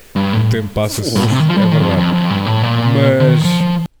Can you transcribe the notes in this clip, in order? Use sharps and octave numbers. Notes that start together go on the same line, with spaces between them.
G2
A2
G2
A2
C3
D#3
F3
G3
F3
D#3
F2
F2
F2
G2
A2
A#2
D3
D#3
F3
F3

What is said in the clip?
O tempo passa-se. Fogo. É verdade. Mas